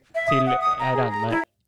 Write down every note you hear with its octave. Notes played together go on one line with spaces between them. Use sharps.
E5
D#6
F#5
D#6
A#5
G#4
A#5
E4